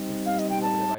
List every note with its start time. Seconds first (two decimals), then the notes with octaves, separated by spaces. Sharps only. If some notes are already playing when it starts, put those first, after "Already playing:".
Already playing: G3 C4 D#4
0.26 F5
0.39 D#5
0.50 G5
0.62 A5